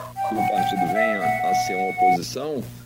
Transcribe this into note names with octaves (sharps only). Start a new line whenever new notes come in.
G5
F#5
G5
F#5
F#5
E5
F#5
F#5